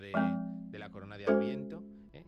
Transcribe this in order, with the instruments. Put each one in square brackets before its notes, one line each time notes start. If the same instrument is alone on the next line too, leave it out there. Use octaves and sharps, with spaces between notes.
[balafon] F3 G#3 C4
G#3 C#4 F#4 A4 C5